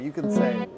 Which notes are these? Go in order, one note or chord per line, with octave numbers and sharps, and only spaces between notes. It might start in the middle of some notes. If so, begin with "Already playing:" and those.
G#3
F#3 A3 B3